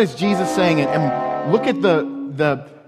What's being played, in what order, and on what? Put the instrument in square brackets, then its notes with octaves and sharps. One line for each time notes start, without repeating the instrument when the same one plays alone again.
[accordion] D2 C4 [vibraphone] F5
[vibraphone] D#4
D#5 F#5
C#4